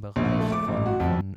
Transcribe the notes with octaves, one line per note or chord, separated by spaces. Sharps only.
A#1
A3
D6
A1
F#4
F2